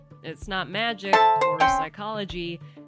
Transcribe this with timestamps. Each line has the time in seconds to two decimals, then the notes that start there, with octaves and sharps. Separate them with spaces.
1.13 A4 C5 E5 A5
1.41 C5
1.60 C4 C#4 G5 C6